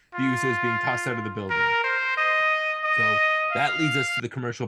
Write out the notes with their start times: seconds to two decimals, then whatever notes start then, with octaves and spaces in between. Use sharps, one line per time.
0.14 F4
1.50 A#4
1.84 C5
2.17 D#5
2.84 D#5
3.52 F5